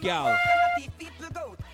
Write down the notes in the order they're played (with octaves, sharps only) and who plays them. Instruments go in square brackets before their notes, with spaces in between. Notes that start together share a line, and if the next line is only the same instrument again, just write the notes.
[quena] F5